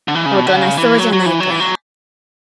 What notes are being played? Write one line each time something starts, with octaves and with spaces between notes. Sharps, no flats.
D3
E3
C#3
B2
D3
C#3
E3
F#3
F#3
E3
F#3
E3
F#3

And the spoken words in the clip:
おとなしそうじゃないか。